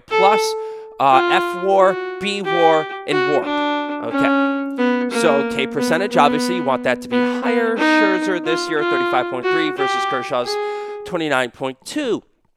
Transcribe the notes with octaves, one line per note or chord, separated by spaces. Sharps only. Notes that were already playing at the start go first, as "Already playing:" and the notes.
A4
F4
F#4
G4
F#4
D4
C#4
B3
A#3
B3
B3
B3
B3
D#4
F4
F4
F#4
G4
G#4